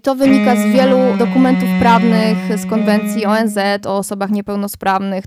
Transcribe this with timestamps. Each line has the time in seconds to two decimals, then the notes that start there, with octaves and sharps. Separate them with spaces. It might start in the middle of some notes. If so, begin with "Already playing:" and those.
0.24 G#3
0.75 G3
1.25 F#3
2.74 G#3